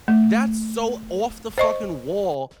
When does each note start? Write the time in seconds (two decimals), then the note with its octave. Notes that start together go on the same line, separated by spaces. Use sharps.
0.08 A3
1.58 C5 D#5 C#6